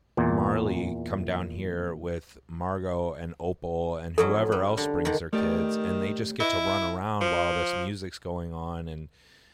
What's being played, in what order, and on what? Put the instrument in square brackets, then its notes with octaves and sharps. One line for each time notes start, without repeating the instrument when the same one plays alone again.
[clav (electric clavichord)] E2 A#2
[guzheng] F2 F#3 C#4 [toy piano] A4
[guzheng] G3
D3
D3 D#3
[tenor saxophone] D#3 [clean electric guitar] A3 G4 D5
[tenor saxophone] E4 [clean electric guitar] D#5
[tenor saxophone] F3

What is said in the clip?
Marley come down here with Margot and Opal and whoever else brings their kids, and they just get to run around while this music's going on, and